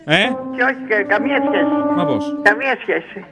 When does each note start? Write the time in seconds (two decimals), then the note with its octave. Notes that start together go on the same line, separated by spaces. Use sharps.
0.24 C4
0.98 D4
1.16 C#4
1.35 C#4
1.47 D4
1.53 D#4
1.72 D4
1.81 C#4
1.90 D4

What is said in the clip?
Ε; Και όχι, καμία σχέση. Μα πώς; Καμία σχέση.